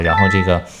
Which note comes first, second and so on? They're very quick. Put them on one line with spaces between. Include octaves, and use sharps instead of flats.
A6 E6 A5 B6